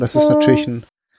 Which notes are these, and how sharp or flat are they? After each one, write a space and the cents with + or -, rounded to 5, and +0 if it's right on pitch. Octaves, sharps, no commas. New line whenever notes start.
D4 +40